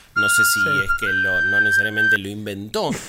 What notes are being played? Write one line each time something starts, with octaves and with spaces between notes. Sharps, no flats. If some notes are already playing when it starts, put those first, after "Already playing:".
F6
F6
F6
G6
G6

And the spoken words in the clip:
No sé si Sí. es que lo, no necesariamente lo inventó,